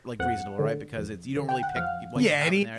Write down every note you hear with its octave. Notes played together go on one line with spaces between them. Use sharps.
F2 F#5
D3
F2
D3
G5
F#5
F2 F5
D3